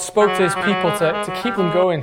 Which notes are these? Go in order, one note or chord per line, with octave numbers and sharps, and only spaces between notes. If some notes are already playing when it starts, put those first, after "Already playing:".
G3
F#3
G3
F#3
F3
F#3
G#3
G3
G#3
F#3
G3
G#3